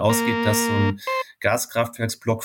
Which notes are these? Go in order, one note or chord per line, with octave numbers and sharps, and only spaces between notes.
A#3
C5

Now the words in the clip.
ausgeht, dass so ein Gaskraftwerksblock